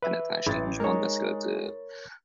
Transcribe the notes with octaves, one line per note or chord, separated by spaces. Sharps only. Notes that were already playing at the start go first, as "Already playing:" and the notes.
B4 E5
A1 A6
G#3 D#4 A#4 C#5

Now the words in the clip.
penetráns stílusban beszélt